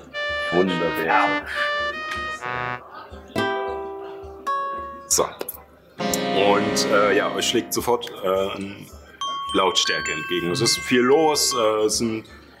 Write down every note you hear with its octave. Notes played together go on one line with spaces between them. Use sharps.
D5
D#4
D4
D5
D#5
B2
E4 G4
C#5
C#3 F3 G3 C4 D#4
C#6
G7
G6
E7
C7
C#6